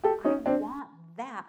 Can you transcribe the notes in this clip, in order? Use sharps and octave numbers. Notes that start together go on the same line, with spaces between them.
G4 A4
C#4 D#4
C4 D4